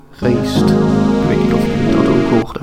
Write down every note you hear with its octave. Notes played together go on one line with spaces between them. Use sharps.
G#1 G#3
G#2 D#3 F#3 A#3
G#1 A#3
G#2 D#3 F#3
G#2
F#3 C#4 E4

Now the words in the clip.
raced. Ik weet niet of jullie dat ook hoorden.